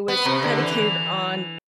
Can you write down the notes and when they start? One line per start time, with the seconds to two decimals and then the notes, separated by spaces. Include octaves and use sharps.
0.08 B3
0.25 C3
0.43 D3
0.59 E3